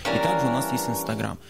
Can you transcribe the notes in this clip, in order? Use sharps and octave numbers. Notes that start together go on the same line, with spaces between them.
E3 G3 A#3 C#4 D4 A#4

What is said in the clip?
И также у нас есть Инстаграм.